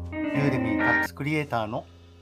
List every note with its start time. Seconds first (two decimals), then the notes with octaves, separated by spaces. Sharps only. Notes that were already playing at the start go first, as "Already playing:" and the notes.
0.13 D#4
0.24 D4
0.35 A2 C4
0.64 D#4
0.79 A3 D4 G4 A#4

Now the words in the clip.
ユーデミータックスクリエイターの